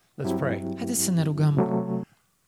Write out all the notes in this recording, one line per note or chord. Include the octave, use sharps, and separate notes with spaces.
G2 F#3 C4 E4 G4
C3 F#3 A3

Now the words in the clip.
Let's pray. Haideți să ne rugăm.